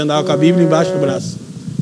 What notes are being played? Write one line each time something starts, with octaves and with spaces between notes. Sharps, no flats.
F#3